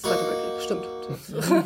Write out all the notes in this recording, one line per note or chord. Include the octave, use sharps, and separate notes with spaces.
A#3 D#4 F#4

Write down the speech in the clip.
Zweiter Weltkrieg, stimmt.